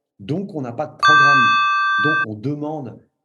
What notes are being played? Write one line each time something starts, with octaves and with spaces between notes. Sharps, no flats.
D6 G6